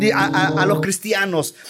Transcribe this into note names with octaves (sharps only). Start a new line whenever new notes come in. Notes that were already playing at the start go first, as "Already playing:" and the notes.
Already playing: C#3 C#4
D#3 D#4
D4
D#3 D#4